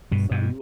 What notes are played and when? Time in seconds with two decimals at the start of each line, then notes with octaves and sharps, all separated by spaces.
0.11 G2 B2
0.31 G2 B2